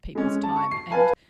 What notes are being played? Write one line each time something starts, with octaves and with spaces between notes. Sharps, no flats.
G#3 C#4
A5
C#6
C7
B4 F5 G#5 A5